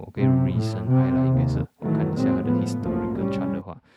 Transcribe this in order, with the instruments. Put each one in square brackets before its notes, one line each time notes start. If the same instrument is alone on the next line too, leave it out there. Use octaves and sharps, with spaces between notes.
[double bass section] C3
A2
C3
D#2
A2 D#3 E3 F#3 A3
A#2 F#3 G#3 C4
A2 F3 B3
C2 F#2 A2 F3 A#3
G3 C#4